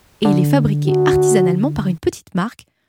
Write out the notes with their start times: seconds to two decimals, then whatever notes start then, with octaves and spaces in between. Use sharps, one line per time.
0.25 D3
0.87 F#4